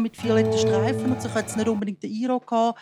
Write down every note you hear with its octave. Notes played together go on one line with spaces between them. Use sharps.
F#2
A2 A3
F#2
A#2
A2
A2
F#2
F#2
F2
F#2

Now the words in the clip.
mit violetten Streifen und so. ich hatte jetzt nicht unbedingt den Iro